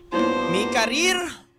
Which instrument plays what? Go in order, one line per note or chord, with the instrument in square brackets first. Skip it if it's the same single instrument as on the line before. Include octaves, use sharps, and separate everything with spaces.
[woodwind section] G2 F3 B3 [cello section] A#3 [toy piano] D#4 E4 C#5 [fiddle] C5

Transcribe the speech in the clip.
May karir